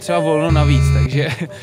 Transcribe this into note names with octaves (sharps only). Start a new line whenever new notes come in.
D5
D#2 C#3
C#3